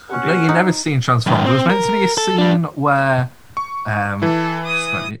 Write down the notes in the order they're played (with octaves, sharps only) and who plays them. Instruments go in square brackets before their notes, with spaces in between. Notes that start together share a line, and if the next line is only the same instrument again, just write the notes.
[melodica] C#4 [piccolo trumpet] F#5
[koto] D#4
[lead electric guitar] F#2 D#3
C4
A#4
A4
G3 D4
[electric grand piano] C#6
[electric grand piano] E3 E4 [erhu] A4
[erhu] D#6